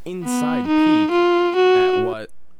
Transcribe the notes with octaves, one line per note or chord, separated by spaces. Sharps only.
B3
D#4
F4
F#4